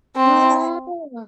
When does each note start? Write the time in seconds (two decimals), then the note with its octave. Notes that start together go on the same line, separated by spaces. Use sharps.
0.16 C4